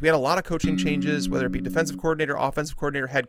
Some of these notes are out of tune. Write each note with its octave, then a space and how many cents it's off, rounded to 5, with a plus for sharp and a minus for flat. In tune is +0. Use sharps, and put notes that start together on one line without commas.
F#3 +0 C#4 +0